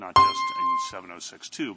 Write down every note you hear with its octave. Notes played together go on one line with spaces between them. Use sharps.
C6